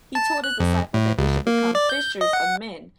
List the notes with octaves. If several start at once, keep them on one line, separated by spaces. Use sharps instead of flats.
A5
F#6
F2
A2
C#2
A#3
D5
G6
D#5
F#5